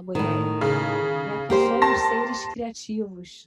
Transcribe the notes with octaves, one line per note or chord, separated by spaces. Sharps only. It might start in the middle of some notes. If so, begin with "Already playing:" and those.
A2 D#3
C#3
A#3 G4 C5
A5 C6 A#6